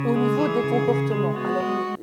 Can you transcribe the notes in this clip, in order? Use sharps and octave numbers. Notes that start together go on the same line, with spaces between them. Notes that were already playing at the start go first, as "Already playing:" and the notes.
Already playing: C#3 G#4
G#3
E3
C#3
C#3
G#3
B3 F#4
G#3